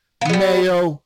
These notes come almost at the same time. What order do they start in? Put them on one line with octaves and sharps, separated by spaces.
A#3 B3 G#3 G3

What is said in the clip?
Mayo?